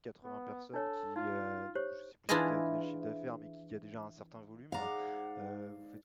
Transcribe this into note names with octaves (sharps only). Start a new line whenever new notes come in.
B3
D4 A4 C#5
D#4 F4
G4 C5 C#5
E3 D4 E4 F4 G#4 D#5
G#2 D5 F5 F#5 A#5